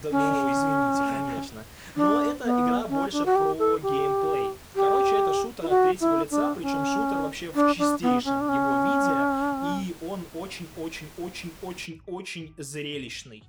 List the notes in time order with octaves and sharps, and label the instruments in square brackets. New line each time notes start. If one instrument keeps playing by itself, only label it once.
[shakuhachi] C#4
D4
B3
C#4
D4
F#4
G4
A4
G4
G4
E4
F#4
E4
D4
C#4
D4
D4
B3
C#4
D4
C#4